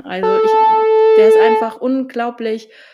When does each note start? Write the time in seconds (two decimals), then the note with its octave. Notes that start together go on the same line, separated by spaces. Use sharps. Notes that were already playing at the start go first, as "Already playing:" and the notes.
0.23 A4